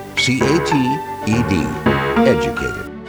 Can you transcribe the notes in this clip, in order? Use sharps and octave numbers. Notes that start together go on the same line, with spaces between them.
C#7
C#2
A5
D#2
C#2
A#3
F6